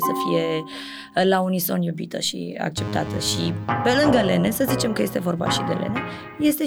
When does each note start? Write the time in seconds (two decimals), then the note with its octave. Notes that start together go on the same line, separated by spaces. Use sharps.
0.02 C#4 F#4 G5 C6
2.78 G#2
3.69 A#2 D3 G3 B3 C4
4.03 C2 A2 E3 F#3
4.68 B1 B2 C4 B4
5.46 A#2 C#3 G#3 B3 C4
5.96 F3 D#4 G#4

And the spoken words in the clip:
să fie uh, la unison iubită și acceptată. Și pe lângă lene, să zicem că este vorba și de lene, este